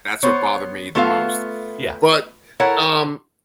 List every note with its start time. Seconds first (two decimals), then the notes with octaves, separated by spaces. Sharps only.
0.23 B3 C5 C#5
0.95 A3 B3 F4 A4 F5
2.60 E4 A4 A#4 C#5 F#5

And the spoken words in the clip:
That's what bothered me the most. yeah But um